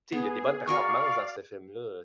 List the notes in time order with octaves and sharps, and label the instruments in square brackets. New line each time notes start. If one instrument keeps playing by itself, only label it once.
[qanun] B3 [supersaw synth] G#4
[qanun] F#4 A#4 G#5 [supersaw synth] D5 F5 [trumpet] C#6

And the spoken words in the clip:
Il y a des bonnes performances dans ce film-là.